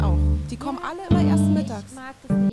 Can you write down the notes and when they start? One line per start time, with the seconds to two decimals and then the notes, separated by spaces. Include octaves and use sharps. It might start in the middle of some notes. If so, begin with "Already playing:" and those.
Already playing: D2 D3 G3
1.10 G2 D3 A3
2.30 D3 G3